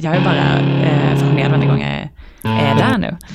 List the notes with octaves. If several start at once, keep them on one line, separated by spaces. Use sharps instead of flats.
C#3 F3
A2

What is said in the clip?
jag är bara eh, fascinerad varje gång jag är, är där nu.